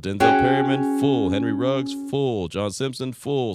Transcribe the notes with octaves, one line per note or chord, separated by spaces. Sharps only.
C#4 F#4 G#4 G5